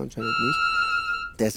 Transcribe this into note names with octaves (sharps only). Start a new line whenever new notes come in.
E6 F6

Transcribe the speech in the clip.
anscheinend nicht. Der ist